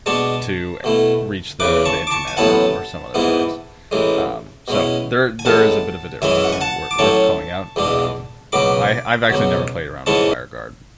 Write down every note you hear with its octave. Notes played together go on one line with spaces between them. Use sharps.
B2 G#3 D4 A5 C#6
B2 A3 E4
E2 C#3 E3 B5 D6
A5 C#6
D6
A5 C#6
G#5
A1 A2 F#3 B3 E4 F#5 A5
G#2 E3 B3 E4
A1 A2 E3 G#3
B2 G#3 C#4 E4
G#5
A1 A2 G#3 F#5 A5
F#2 E3 G#3 C#4 E5 G#5
E5
F#5
G#5
F#5 A5
D6
A2 F#3 C#4 E4 A5 C#6
E2 B2 G#3 D4
C#2 B2 F#3 B3 B5 D6
C#2 B2 F#3
G#2 E3 G#3 C#4 E4 A5 C#6